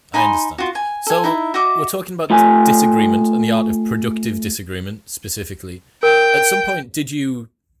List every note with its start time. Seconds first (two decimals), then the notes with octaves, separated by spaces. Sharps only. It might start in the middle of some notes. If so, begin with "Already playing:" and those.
0.14 D#4 G#5 B5 C6
0.58 F4 F#4
0.75 G#5
1.07 A4 G#5
1.24 D#4 E4 E5
1.54 F#4 D#5 E5 D6
2.30 A3 F4 G#5
6.03 A#4 G5